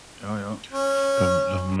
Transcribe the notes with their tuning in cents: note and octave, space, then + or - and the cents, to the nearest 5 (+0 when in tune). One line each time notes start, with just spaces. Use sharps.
C#4 -15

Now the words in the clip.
Ja, ja. De, de,